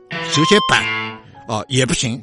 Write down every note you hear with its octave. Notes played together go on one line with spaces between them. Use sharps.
E3
C6
A2